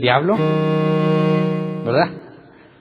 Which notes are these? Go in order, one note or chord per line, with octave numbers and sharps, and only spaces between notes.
D#3 F#3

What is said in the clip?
diablo? ¿Verdad?